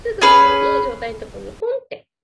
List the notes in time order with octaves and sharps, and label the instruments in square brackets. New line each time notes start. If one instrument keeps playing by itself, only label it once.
[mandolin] C#4 G#4 B4